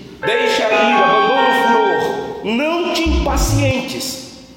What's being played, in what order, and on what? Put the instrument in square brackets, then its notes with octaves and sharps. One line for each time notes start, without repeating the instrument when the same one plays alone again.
[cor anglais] A4 [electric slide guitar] C5 C#5
[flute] E5
[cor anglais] G#3 [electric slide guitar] C#4 G#5
[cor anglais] G5 [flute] C#6
[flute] A#4
[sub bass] C2
A1
G1
A2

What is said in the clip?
Deixa ir, abandona o furor, não te impacientes,